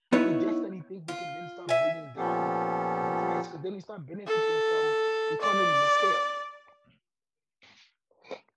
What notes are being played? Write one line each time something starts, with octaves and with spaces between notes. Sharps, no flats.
B3 D#4 E4 B4 C#5
F4
E5 G#5
A#2 F3 B3 C#4 G4 A4
A4
D5